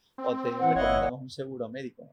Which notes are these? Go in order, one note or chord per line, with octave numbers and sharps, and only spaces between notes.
C4
E3 F#5
G1 E4 C#5 D#5 F5 F#5